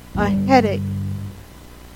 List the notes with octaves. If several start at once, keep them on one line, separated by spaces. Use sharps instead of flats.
G2 D3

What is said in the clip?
a headache.